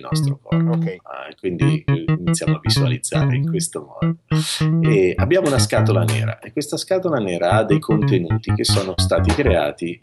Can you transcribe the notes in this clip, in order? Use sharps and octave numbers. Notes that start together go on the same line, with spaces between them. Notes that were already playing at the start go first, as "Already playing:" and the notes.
D#3
C#3
E3
C#3
D#3
C#3
D#3
E3
D#3
A2
C#3
B2
D#3
C#3
B2
C#3
E3
E3
D#3
D#3
E3
D#3
F#2
G#2
A2
A2
D#3
D#3
C#3
B2
A2
G#2
G#2
F#2
F#2
E2
E2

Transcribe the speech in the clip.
nostro corpo. Okay. Uh, quindi eh, iniziamo a visualizzare in questo modo. E abbiamo una scatola nera e questa scatola nera ha dei contenuti che sono stati creati